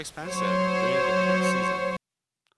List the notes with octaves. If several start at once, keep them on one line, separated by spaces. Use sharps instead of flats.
F#3 C5 C#5